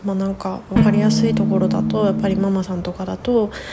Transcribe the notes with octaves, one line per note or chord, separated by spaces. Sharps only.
D#3 A3 A#3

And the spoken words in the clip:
まあ、なんか分かりやすいところだとやっぱりママさんとかだと